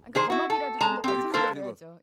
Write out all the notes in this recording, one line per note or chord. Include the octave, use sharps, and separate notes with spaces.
D#3 G#4 C5
E4 F#4
A4
G#3 A5 A#5
C4 G4
A#3 A4 A#4 C5